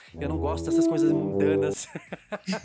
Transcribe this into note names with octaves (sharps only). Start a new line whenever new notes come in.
E2
E4
G2
G2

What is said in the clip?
eu não gosto dessas coisas mundanas.